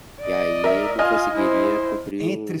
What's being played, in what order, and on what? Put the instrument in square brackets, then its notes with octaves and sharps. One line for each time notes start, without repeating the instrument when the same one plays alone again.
[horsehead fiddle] D5 D#5
[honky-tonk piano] A#4 E5
[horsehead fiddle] F4 [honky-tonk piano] D#5 G#5 F6
[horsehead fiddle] E4 C5